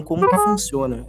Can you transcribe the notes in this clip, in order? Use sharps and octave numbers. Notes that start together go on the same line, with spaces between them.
G4
B4
F#3
G#4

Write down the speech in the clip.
como que funciona?